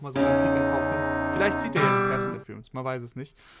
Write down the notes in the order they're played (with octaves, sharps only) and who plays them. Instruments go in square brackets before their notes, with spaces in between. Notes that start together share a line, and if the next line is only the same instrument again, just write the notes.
[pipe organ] E2 D#4 [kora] C#3 [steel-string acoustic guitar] C#4
[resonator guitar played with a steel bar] B2 E3 G3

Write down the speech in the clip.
mal sogar einen Pick in Kauf nimmt. Vielleicht zieht er ja die Pass Interference, man weiß es nicht.